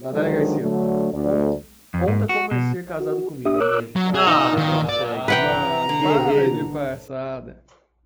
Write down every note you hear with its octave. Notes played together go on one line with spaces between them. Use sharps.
D3 D#3 F3 F#3 G#3 D4
D3 F#3 A3
D2 D5
F2
G#2
F#4
B2
F#4
D4 G4 E5 D#6
A#4 C#5 D6 E6 F#6
F#3
G#4
D#4
D#3
D5
C3 E3 B4 F#5 G5 A#5
D3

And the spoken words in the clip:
Natália Garcia. Como, conta como é ser casado comigo, amor. Ah, Ah, você mano, Guerreiro. para de palhaçada.